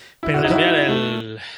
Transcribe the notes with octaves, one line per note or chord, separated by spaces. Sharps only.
E4
F#4
D#4
E4
F#4
A3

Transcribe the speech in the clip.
Pero Desviar el,